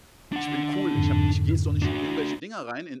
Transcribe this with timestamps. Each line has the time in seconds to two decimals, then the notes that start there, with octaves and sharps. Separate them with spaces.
0.32 D4 F#5
0.95 F2 G#2 D3
1.82 D4 F#4